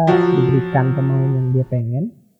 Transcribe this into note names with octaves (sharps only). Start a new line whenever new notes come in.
F3 F#3 F#4